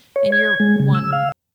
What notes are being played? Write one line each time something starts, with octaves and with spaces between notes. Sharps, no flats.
C#5
G#6
G#3
C#3
E6
F5